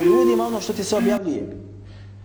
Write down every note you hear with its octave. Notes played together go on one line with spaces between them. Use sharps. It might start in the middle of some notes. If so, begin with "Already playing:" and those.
F4
A#3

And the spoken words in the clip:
ljudima ono što ti se objavljuje.